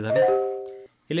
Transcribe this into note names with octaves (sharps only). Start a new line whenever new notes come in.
D#5
C5
F#5
G4